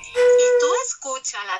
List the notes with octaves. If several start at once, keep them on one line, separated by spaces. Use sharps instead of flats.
B4